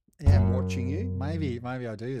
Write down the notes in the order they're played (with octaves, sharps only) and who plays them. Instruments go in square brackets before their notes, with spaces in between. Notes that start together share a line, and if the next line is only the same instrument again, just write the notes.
[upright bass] F#2